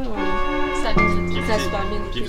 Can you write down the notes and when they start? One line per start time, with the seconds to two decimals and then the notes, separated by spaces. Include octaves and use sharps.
0.17 D4 F#4 C#5
0.96 F2 D6 C7
1.35 C#5